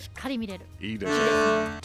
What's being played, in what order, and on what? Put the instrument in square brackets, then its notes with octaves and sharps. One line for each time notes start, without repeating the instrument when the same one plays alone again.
[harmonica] D3 A3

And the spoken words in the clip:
しっかり見れるいいでしょう。いいですね